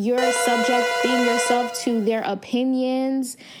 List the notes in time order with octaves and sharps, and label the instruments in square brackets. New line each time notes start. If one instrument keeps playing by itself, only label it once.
[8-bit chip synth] B4 F5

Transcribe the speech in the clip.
You're subjecting yourself to their opinions